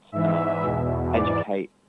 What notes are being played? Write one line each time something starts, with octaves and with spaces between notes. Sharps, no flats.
G#2 E3 E5
E2 B2
G#2 E3 D5